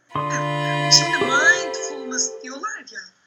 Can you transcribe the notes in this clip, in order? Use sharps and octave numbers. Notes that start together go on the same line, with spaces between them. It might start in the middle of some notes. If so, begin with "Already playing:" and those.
D3 F4 B5 C6 D#6
G4 A4 C5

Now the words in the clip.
Evet. Şimdi mindfulness diyorlar ya.